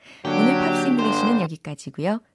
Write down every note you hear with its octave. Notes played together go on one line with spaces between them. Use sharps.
D3 F#3 A#3 D4 G4
G1 C5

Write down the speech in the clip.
오늘 Pops English는 여기까지고요.